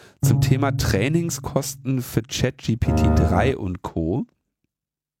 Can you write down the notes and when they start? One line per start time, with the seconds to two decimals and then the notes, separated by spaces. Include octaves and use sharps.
0.23 A#2 C#3
2.85 D#2 G#2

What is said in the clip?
zum Thema Trainingskosten für ChatGPT 3 und Co.